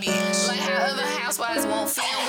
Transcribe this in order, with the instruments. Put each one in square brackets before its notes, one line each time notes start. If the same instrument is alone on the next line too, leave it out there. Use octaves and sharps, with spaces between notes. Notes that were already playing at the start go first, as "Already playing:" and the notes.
[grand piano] F#3 G#3 [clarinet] D5
[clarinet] C#5
B4
[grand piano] E4
C#4 D#4